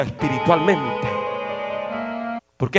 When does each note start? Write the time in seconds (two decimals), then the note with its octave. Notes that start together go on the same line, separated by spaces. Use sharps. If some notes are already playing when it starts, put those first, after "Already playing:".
0.19 G#3 A4
0.40 A4
0.84 B4
1.05 G#3 C5
1.27 C#5
1.49 D5
1.70 D#5
1.92 A#3 E5
2.21 F5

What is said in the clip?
espiritualmente. Porque